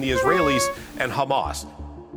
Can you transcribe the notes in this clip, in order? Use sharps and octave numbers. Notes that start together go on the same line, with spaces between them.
C5
G4
C#5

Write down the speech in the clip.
the Israelis and Hamas.